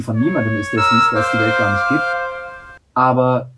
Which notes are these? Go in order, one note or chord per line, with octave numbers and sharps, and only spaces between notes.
C#5
A#4 E6
C5 F5 D6
C5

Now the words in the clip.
von niemandem ist, der es liest, weil es die Welt gar nicht gibt, aber